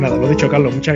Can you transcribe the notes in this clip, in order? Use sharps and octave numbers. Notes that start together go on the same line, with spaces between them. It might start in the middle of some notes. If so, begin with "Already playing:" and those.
Already playing: F#3
D#4 B4
A4
G#3
B4
C#4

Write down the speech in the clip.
nada, lo dicho Carlos, muchas